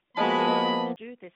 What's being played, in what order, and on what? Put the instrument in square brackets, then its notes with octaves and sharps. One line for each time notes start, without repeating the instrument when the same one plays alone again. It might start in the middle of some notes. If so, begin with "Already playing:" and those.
[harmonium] F3 A#3 B3 [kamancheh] G#3 F#4 [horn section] D#5 B5 [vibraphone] A5